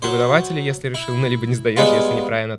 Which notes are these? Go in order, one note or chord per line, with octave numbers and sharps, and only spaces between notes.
F#3 C5
E4
G3 G#3 B3 F4